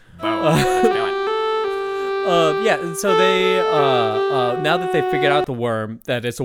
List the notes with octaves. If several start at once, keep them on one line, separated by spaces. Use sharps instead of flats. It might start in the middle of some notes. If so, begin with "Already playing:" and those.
E4
F#4
G4
A4
G4
A4
A4
G4
G4
F#4